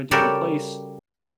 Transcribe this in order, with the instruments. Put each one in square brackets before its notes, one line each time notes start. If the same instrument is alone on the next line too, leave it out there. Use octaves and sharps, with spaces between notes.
[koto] C#3 G3 F#4 G4 A4 A#4